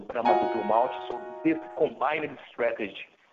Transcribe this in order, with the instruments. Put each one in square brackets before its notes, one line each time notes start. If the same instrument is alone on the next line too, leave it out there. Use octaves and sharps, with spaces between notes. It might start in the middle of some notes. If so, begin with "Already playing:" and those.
[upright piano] F4 F#4 D#5 F#5 G#5 A#5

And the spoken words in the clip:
Brahma Duplo Malte. So this combined strategy